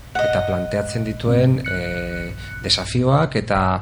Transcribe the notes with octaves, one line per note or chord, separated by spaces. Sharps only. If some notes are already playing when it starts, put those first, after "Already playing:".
D#5 F#5
G#2 C3 C4
F#6 C#7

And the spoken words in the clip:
eta planteatzen dituen e, desafioak eta